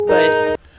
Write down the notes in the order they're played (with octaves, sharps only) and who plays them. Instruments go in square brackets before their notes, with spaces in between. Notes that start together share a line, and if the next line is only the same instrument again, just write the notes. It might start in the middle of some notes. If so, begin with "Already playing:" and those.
Already playing: [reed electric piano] G#4
[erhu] D#4 [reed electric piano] A#4